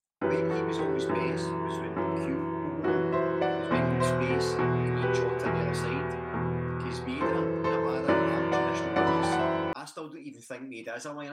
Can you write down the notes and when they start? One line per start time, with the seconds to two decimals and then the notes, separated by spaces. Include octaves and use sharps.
0.21 F#2 E3 G4 B4
0.50 F#4 A4
0.79 G4
1.09 F#2 E3
1.96 F#2 E3
2.84 F#2 E3 F#4
3.12 C5 E5
3.41 D5 F#5
3.71 E2 B2 C5 E5
4.00 C5 E5
4.30 F#4 A4
4.59 E2 B2 F#4
5.02 G4 B4
5.46 E2 B2
6.34 E2 B2
7.21 F#2 E3 A4 C5
7.64 A4 C5
8.08 F#2 E3 B4 D5
8.52 D5 F#5
8.96 F#2 E3 D5 F#5
9.07 B5
9.15 A5
9.23 G5
9.32 F#5
9.39 C5 E5